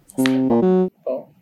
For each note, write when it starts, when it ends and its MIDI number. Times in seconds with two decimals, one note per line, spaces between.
0.18 0.49 48
0.49 0.60 46
0.62 0.83 54